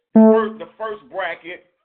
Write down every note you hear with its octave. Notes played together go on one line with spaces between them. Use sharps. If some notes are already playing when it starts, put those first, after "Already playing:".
A3